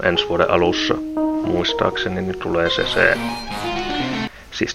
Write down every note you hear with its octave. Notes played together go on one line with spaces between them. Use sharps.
G#4
D#4
D#4
E4
A#4
F#4
C5
B2
G4
A#2
G#5
G#2
F4
F#4
D4
C3
A3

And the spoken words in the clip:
ensi vuoden alussa, muistaakseni, niin tulee se, se siis